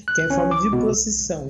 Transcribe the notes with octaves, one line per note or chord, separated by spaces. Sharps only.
F#6
C#4
D6
B2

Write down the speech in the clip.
Que é em forma de procissão.